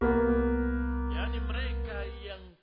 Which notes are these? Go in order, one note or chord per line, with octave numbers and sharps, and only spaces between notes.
C2 A#3 B3